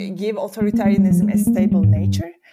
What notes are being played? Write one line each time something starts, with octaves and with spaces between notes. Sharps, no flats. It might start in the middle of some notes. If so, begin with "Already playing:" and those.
Already playing: G3
G#3
A#3
G#3
G3
F3
G#3
G#3
A#3
G#3
G3
G#2
G2